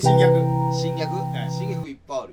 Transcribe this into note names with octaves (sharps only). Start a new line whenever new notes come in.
C3 E3 B4 G5 A#5